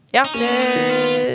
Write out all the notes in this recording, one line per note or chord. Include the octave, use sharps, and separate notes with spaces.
D#4
A#3 C#4
D#4
D#3
F4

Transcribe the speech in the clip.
Ja, det